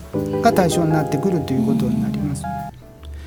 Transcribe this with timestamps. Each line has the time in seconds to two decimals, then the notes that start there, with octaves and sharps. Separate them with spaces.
0.14 G#2 D#3 G#3 D4 G4 B4
0.33 G4 B4
0.52 F4 G#4
0.72 D#5 G5
0.91 F5 G#5
1.67 C3 D#3 G3
2.44 F5 G#5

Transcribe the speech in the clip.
が対象になってくるということになります。